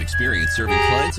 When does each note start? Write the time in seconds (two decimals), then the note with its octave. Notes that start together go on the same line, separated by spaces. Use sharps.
0.13 G#6
0.68 G4 G#4 A#5 D7